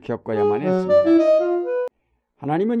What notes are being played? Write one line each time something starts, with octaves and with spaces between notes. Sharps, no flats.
G#4
F#3
D5
E4
D#5
F4
B4